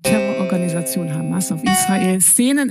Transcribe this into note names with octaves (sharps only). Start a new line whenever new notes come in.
C3
F#4